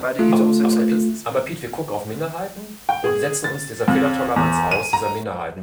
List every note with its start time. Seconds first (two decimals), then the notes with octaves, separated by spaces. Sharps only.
0.19 A3 F4
2.89 G5
3.04 G#4
3.44 A6
3.88 F2
4.36 E2
4.71 D#7
4.93 A#5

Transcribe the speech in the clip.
beide aber, heterosexuell. aber, das ist- aber Pete, wir gucken auf Minderheiten und setzen uns dieser Fehlertoleranz aus, dieser Minderheiten.